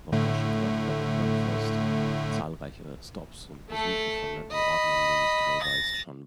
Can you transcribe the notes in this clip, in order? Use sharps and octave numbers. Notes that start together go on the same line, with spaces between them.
A2 D3 A3
A3 A4
D#5 B5
A6 A#6